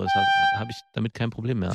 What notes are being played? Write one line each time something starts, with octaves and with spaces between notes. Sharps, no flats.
G5